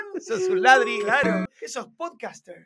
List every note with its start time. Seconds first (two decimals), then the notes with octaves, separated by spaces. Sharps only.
0.36 F#4
0.74 G#4 C#6
1.23 F#3 D#4 E4 E5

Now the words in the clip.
sos un ladri. Claro, ¿qué sos podcaster?